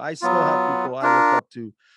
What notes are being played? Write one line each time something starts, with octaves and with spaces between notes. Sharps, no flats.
F#3 B3 F4
D4 F4 A#4